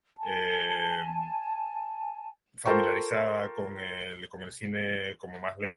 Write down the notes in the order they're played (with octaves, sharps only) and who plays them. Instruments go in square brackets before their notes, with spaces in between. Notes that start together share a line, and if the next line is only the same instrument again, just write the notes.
[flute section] G#5 A5
[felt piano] F4 A4 A#4 C5 G5 C#6